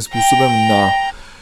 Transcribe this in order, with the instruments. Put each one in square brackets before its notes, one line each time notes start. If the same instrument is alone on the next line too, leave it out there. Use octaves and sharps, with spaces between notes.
[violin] G5 A#5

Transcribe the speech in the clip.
způsobem na